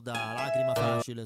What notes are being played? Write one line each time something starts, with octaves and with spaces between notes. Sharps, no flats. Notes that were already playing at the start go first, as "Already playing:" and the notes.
G#5
E5
A#2